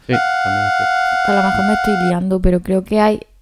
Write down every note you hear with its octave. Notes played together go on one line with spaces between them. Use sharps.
F5 F#5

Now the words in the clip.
sí, también es cierto. que a lo mejor me estoy liando, pero creo que hay,